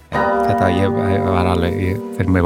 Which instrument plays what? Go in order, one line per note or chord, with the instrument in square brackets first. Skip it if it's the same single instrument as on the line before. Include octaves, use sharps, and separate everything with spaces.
[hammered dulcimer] A#2 G3 B3 A#5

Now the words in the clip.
Já, þetta ég, ég var alveg, ég, þegar mér